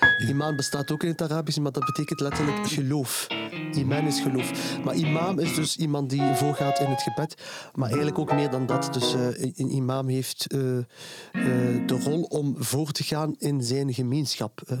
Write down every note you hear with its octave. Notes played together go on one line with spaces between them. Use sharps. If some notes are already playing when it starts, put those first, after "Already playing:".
G#6
D#6
E1
G#3
A2 D3 D4 E4 A#4
D#3 F3
D2 D3 C#4 G5
C3 E3 F3 A#3 C4 C#4
A#2 D#3 F#3 B3 D#4
F#2 B2 E3 F3
F#4 F5
C#5 F5
G#5
F#2 E6
A4 B4 D#5 E5 G5 A5
C#3 E3 F5 D6
B2 D#3
F#3 A#3 C4 D#4